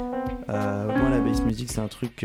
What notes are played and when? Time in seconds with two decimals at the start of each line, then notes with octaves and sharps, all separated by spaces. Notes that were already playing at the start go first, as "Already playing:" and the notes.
Already playing: B3
0.13 C4
0.54 C4
0.89 C4
0.95 B3 C#4